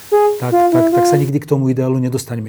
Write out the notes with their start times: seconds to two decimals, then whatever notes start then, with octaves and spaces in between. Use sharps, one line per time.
0.12 G#4
0.52 F4
0.72 E4
0.92 F4